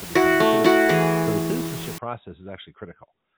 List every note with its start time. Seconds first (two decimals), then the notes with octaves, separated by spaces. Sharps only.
0.15 E4 F#4
0.40 A3
0.64 E4 F#4
0.89 E3 G#4